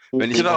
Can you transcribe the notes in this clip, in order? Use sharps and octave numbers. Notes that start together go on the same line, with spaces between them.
C3
A#2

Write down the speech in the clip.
Wenn ich genau.